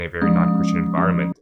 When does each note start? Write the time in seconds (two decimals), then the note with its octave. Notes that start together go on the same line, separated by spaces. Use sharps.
0.21 F3 G#3 C#4 D#6
0.97 F3 C#4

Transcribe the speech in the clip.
a very non-christian environment